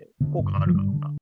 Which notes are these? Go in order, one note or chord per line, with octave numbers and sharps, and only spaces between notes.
D3 B3
G2
D3
F3
D3 G3
D3